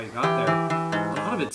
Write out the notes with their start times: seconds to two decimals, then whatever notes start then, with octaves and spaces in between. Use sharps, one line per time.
0.23 E3 G4
0.47 E3
0.70 E3
0.92 G#2
1.16 G#2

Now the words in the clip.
you got there. A lot of it